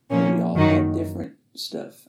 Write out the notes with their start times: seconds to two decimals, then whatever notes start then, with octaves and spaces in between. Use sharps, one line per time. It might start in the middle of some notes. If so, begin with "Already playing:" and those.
0.10 A#2 F3 A#3 C#4
0.55 F#2 D#3 A#3 D#4 F#4